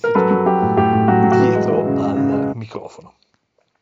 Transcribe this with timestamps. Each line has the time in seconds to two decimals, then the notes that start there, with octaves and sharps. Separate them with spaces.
0.04 A#4
0.15 F#3 A4 B4
0.31 F#3
0.46 F#3 G4
0.62 A2
0.77 A2 G4
0.93 A2
1.08 F#3 F#4
1.24 F#3
1.32 F#4
1.40 E3
1.55 G#3
1.70 E3
1.86 C#3
2.01 C#3
2.17 C#3
2.32 G#3